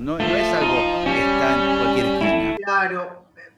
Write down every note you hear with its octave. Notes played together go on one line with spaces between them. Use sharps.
F3 A3
D#4
G3 C#4
A3 E4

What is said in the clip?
No, no es algo que está en cualquier esquina. Claro.